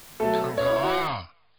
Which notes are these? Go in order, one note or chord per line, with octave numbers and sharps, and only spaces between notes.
B2 F#3 A3 A4
C#4 C#5
E4
F#4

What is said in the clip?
我看看啊，